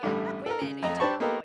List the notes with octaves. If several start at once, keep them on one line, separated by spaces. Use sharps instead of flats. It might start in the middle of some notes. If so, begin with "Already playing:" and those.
A1 G2 D3 G3 A3 E4
A4 A#4
C#3
F2 D#5 A#5
D4 G4 C5 A5 B5 C#6
A#3 B3 D#4 G4 A4 A#4